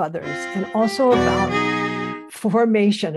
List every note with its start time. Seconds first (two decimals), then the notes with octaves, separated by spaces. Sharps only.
0.23 C4 F4
0.80 G4
1.11 B1 E2 B2 F#4 D5
1.51 D#4 G#4